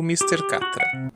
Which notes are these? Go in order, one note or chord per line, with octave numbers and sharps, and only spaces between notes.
G4
G4
F#4
F#5
C3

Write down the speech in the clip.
Mr. Catra.